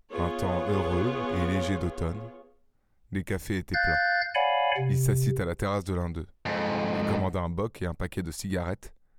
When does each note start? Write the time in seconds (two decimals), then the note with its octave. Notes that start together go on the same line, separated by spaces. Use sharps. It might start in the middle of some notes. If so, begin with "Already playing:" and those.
0.11 B3 F4 G#4 C#5
3.74 F5 F#6 G6 A6
4.35 C#5 D5 F5 F#5 G#5 B5
4.77 C3
6.46 F2 G#2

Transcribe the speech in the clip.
un temps heureux et léger d'automne. Les cafés étaient pleins. Il s'assit à la terrasse de l'un d'eux. Il commanda un boc et un paquet de cigarettes.